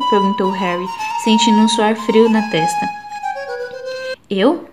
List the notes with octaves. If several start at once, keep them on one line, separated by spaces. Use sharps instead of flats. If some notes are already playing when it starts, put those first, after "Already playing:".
Already playing: B5
B5
A#5
B5
C6
A#5
A5
A#5
A#5
C6
A#5
B5
A5
G#5
G#5
G5
C#5
B4
B4
C5
C5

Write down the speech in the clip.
perguntou Harry, sentindo um suor frio na testa. Eu?